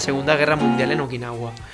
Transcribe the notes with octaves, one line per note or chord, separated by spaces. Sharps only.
F#3 C#4
G3 A#3 F4 F#5 G#5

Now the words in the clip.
Segunda Guerra Mundial en Okinawa.